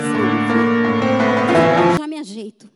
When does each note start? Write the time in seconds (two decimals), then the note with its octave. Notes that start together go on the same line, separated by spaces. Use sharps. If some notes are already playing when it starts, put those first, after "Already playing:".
Already playing: D3 A#3 D4
0.15 A2
0.50 A#3
0.85 A2
1.02 C4
1.19 A3 B3
1.37 B3
1.49 F4
1.55 B2 E3 E4
1.77 F3 F4